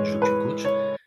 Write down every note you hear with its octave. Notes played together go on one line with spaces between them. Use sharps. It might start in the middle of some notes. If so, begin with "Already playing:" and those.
Already playing: A2 E3 G#3 C#5
B4
C#5